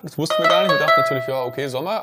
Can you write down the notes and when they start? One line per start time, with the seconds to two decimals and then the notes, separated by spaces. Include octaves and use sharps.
0.30 D#5
0.44 E5
0.50 D#5
0.69 C#5
0.88 E5